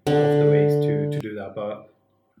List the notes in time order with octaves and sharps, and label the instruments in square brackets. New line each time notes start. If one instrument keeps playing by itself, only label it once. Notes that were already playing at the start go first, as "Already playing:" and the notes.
[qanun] D3